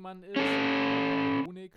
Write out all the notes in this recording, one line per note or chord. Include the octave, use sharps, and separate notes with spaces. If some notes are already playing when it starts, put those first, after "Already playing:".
C#4 A4